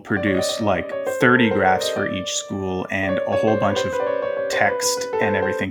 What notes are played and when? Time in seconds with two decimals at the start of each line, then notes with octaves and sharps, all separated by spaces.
0.16 D5
0.27 C#5
0.34 D#5
0.39 D5
0.49 D5
0.61 D#5
0.77 D5
0.92 C#5
1.07 C5
1.21 A4
1.36 A#4
1.51 C5
1.66 D5
1.81 D#5
1.96 D5
3.03 D5
3.09 C#5
3.32 C#5
3.47 C5
3.62 C#5
3.71 B4
3.76 C5
3.93 B4
4.00 D5
4.07 C#5
4.22 C#5
4.37 C#5
4.53 C5
4.68 B4
4.83 B4
4.97 B4
5.13 A4
5.21 C5
5.27 B4
5.42 C5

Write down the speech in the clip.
produce like 30 graphs for each school and a whole bunch of text and everything.